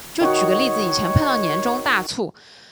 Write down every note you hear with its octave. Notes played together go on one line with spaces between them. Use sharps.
D#3 F#4 C#5